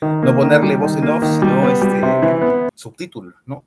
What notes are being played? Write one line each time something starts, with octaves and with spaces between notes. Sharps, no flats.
D#3
A#3
D#3
G3
D#3
A#3
D#3
G3
B3
G3
C3
E3
B3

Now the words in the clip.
no ponerle voz en off, sino este, subtítulos, ¿no?